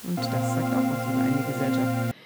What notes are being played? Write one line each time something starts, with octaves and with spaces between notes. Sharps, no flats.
A#2 C4 F5